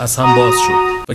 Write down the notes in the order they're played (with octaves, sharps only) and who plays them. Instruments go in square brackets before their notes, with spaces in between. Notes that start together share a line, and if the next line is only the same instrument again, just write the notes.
[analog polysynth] F#4 A#5 D#6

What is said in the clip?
از هم باز شد و